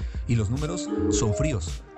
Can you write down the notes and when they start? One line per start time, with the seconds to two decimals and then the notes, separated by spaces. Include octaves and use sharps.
0.62 D4 D5
0.87 G#3 D4 D#4 F4 G#4 A4
1.10 G#4
1.27 D#5